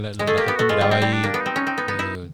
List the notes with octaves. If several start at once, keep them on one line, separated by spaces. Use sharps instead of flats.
G#3
A3 G#4
A#3 G4
B3
A3 F#4
G#3 F4
G3
G3 C4
G3
D4
A#3 D4
B3
C4 D#4
C#4
C4
B3
B3
E4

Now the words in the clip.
la, la- la gente miraba ahí eh,